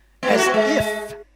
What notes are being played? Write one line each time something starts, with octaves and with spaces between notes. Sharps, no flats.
B3
A3
F#4
B3
G#3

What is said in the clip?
As if